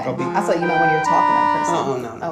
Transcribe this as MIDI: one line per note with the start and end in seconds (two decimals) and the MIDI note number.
0.18 0.56 53
0.18 0.56 56
0.61 1.03 51
0.61 1.03 71
0.61 1.03 79
1.05 1.80 62
1.05 1.80 82
1.05 1.80 83